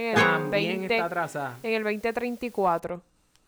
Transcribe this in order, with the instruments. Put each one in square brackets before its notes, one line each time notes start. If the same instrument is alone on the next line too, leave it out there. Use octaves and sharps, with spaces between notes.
[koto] B3 G#4 C5 C#5 G5 A#5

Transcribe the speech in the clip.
en el También 20, está atrasada. en el 2034.